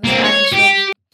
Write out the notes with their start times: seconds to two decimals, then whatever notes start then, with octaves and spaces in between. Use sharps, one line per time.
0.04 A#3 C4
0.24 C#5
0.52 G4